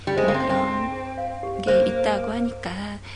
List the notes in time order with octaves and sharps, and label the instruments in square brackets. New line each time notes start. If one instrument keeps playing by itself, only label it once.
[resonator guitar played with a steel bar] G3
[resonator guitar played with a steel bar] G#3 [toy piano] C5
[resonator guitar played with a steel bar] A#3
C4
[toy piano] D#4
[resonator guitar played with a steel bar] C4
[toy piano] A#5
G#4
F5
G4
[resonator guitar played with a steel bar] A#3 [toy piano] C5